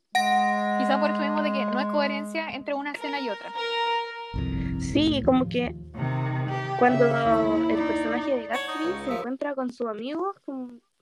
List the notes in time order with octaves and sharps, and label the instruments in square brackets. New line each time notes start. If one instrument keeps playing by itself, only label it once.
[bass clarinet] G#3 [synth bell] F#5 A#6
[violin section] A#4
A#4
[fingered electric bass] G1 C2 F2
A2
D#2 F3
[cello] C3 D#3
G4
C#3 E5
D#2 E4
D#4 D5
[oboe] C#5 [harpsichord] F#5 A5 C#6
[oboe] D#4
[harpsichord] C#2
[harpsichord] D#2 F3 [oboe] E5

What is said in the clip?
Quizá por esto mismo de que no hay coherencia entre una escena y otra. Sí, como que eh, cuando el personaje de Gatsby se encuentra con su amigo, como,